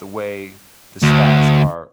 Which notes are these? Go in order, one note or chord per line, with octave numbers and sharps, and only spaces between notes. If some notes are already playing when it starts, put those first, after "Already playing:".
D2